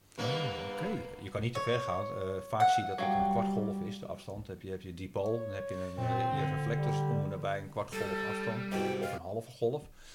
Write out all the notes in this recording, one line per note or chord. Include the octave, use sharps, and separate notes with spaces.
G2 A#3 B3
C#5
F#5
F#3 G3 F5 G5
C#5
A#2 C4
D3
G3
G3 A4
C2 G#2 B2 G5
F5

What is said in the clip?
Oh. Eh, Je kan niet te ver gaan. Eh, vaak zie je dat het een kwartgolf is, de afstand. Heb je, heb je dipool, dan heb je een, eh, je reflector om en nabij een kwartgolf afstand of een halve golf.